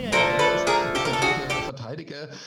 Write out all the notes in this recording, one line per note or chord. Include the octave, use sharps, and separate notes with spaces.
D3 F3 A3 A#4 C5
A4 B4
G#4 A#4
G4 A4
A#4
A4
F#4 G#4
G4 A4